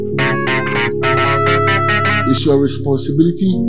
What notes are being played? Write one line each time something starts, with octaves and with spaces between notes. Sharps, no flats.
C3 C#5
C3 C5
A#2
C3 E5
C3
C#3
F3
G3
G#3
G3
G#3